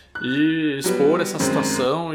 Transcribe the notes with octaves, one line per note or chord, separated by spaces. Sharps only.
F#6
F#3 G3 B3
F#2 D#3 G#3 C4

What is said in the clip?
e expor essa situação